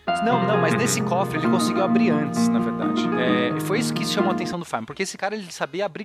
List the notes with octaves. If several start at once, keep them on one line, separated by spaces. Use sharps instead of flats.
F2 F5
C3 F3 C5
A#4
F2 G#4
F3
G#2
F3
D#4
A#2 F4
D#4
F3
F4
A#2
F3
A#2
F3
G#2 D#4
F4
F3
G#4
G#2 D#4
D#3
A#2
F3
G#2 F4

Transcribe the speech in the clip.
Não, não, mas Uhum. nesse cofre ele conseguiu abrir antes, na verdade. É, foi isso que chamou a atenção do Fireman, porque esse cara ele sabia abrir